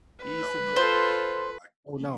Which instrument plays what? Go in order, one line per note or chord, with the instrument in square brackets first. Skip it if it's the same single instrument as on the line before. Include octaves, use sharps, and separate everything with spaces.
[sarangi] B4
[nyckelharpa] F4 A4 [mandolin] C5